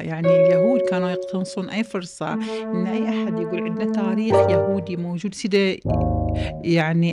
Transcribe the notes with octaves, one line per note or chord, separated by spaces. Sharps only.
F#4 C#5
A3
G2 G4 A#4 D5
G#1 D#2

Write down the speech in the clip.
يعني اليهود كانوا يقتنصون أي فرصة إن أي أحد يقول عندنا تاريخ يهودي موجود سيدا يعني